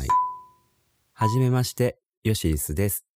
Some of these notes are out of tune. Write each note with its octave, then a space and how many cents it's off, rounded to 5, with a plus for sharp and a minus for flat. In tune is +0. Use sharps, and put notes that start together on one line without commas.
B5 +20
B5 +5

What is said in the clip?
はい。はじめまして、ヨシユスです。